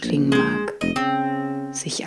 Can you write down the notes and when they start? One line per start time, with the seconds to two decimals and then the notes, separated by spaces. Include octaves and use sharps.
0.03 A#1
0.32 G#3 C5
0.81 F1 D#5
0.96 C#3 C4